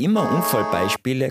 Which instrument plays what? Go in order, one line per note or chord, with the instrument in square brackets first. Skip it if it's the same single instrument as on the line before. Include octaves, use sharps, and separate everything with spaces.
[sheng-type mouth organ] A3 D#4 G#4 C#5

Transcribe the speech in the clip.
immer Unfallbeispiele